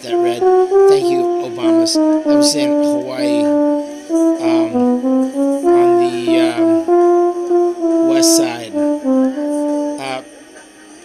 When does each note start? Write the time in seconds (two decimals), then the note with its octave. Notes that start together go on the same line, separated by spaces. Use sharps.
0.10 F4
0.41 F#4
0.71 G4
1.02 F4
1.64 E4
1.95 D#4
2.26 D4
2.56 D4
3.19 D4
4.10 E4
4.42 E4
4.72 B3
5.03 C4
5.35 C#4
5.64 F4
6.27 E4
6.57 E4
6.88 F4
7.50 F4
7.81 E4
8.73 D4
9.05 C4
9.35 D4